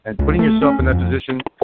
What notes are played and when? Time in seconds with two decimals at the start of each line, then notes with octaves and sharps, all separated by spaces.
0.19 C#2
0.39 A3
0.62 C#4
0.79 D#2
0.92 F2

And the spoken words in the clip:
And putting yourself in that position,